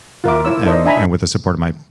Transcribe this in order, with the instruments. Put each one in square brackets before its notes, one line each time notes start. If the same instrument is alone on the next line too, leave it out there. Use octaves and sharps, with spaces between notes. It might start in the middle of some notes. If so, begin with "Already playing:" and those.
[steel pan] F4 A#4 E5 D6
E4 C#5 E6
D#4 A4 C5 D5 D#5
D4 E5 G#5 A#5 B5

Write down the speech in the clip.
um, and, and with the support of my